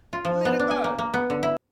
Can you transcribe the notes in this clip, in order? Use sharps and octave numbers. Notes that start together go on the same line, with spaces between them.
F4
F3
B3
D4
G#5
A#3
A#3
B3
D3
E4